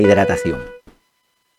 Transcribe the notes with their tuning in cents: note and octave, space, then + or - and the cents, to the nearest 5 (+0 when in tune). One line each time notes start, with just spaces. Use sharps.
B4 -10